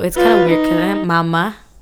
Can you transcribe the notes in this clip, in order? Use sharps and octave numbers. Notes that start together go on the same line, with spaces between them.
F4 B4
D#4